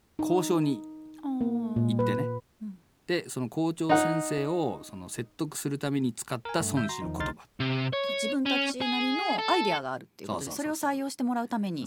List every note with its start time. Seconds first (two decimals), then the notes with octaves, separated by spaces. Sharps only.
0.19 D#4
1.41 A#3
1.76 A#2
1.99 B4
3.89 D#4 F#5
6.45 A#4 G#5
6.60 G2 A3
6.77 D#3 E5 G6
6.89 F#4 A#5 C6
7.02 E2 D#3 F3 D#4
7.20 C2 D3 D#4 C6 F6 A6
7.60 C3
7.93 C#5
8.46 C#4
8.82 G#4
9.38 A4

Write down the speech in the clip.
交渉に行ってね、うん、でその校長先生をその説得するために使った孫子の言葉。自分たちなりのアイデアがあるっていうことでそれを採用してもらうために。